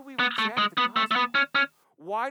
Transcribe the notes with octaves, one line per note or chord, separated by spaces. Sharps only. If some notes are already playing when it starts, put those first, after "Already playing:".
B3
A3
G#3
B3
A3
A3
B3
C#4
C#4